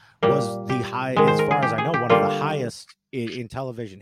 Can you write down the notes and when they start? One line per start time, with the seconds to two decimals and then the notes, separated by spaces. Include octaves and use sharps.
0.23 A#2 G3 A#3
0.70 G4
1.16 D#3 G#3
1.28 C5
1.39 A#4
1.51 G#4
1.62 G4
1.78 G#4
1.94 G4
2.09 D3 G3 A#3 F4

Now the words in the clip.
was the high, as far as I know, one of the highest in, in television